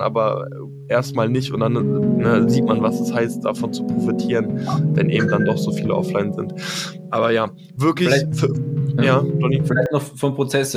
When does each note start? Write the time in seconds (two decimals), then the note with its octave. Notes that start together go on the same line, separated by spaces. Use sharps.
0.01 C#3
0.91 C#3
1.36 C#3
1.58 C#3
1.80 G#3
2.03 F#3 A#3
2.25 F#3 A#3
2.47 G#3 B3
2.70 F#3 A#3
3.60 G#3 B3
3.90 F#3 A#3
4.19 G#3
4.50 C#3
4.72 D#3
4.95 F3
5.17 F#3
5.40 G#3
5.85 F#3
8.10 D#3
8.32 B2
8.55 C#3
8.77 C#3
9.00 F3
9.29 D#3
9.60 C#3